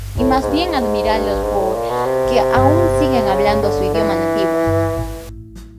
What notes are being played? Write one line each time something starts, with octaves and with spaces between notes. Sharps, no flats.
A2
G#2
G2
G#2
G#2
G2
G#2
A2
A#2
B2
C3
C#3
D3
E3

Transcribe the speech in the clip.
y más bien admirarlos por que aún siguen hablando su idioma nativo.